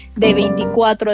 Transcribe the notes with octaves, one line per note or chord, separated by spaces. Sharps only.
F#2 C#3 G3 B3 D5
D5
A#4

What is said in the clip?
de 24,